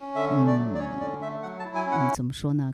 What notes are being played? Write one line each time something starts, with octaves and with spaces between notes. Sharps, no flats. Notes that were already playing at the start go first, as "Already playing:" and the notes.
Already playing: C#4
D3 E5
A3
D5
F#3
D5
C#4 C#5
D3 D5
A3 E5
F#3 F#5
A5
E4
G#5
C#4
F#5